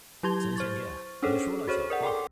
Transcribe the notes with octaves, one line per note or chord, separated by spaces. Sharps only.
F#3 E4 G4 C6 G#6 G7
C5 C#6 A6
C#4 D4 G#4 A4 C5 C#5
F#4 G#4 C5 C#5 C#6
A#4 D5 F#5
A4 G5 C6 D6